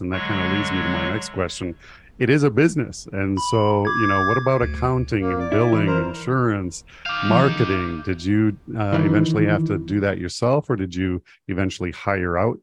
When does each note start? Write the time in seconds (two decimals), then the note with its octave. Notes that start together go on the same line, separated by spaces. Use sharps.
0.12 D3 F#3 G#3 C#5 C#6
3.37 B5
3.85 D6 G#6
4.63 D2
5.20 A#3
5.39 D5
5.52 E4
5.72 E3
5.87 A#4 C5
7.06 D#4 F5 D6 G6
8.93 D#3 E3